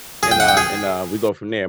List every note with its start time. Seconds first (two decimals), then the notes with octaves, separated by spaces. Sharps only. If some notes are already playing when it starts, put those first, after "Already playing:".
0.23 G#4
0.31 G5
0.40 F#5
0.48 G5
0.57 G#4